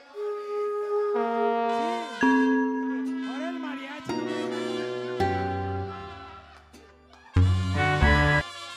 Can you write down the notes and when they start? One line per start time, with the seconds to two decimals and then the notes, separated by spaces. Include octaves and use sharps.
0.15 G#4
1.16 A#3
2.21 C4 G#6
4.09 B2 A#3 D#4 F4 A#5
5.20 F#2 C#4 G4
7.36 F#2
7.73 D3 F#4
8.02 D2 D3 B5 G#6